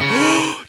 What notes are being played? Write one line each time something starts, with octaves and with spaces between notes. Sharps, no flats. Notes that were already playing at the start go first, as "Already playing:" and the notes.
C#3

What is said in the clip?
av. «Åh,